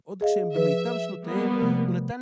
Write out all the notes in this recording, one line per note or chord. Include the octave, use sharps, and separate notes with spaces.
G#4 D#5 F5
F3 G#4 B4 E5
G3 A#3 B3
C3 F3 A3